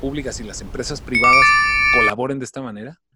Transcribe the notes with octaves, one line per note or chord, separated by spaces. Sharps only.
C#7
D6
D7
A6